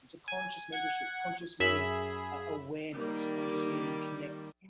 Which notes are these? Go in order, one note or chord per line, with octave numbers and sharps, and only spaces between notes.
G#5
F#5 G#6
F#2 G#4 E5 B5
D#3 G3 A#3